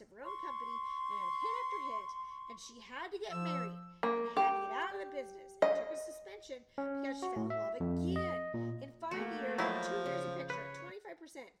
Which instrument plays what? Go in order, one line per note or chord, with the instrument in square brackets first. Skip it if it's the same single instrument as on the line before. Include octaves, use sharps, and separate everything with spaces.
[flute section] C6 C#6
[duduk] F3 [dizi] E6
[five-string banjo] A#3
G4
D#5
[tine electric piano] C#4
F#4
A2
E5
F2
D#5
A#2
[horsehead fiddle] A3 A#3 [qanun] F#4
[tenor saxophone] F3 [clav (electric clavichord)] F#3 E4 [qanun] D#5 C6
[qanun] C#3
[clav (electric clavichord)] B4 [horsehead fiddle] C#5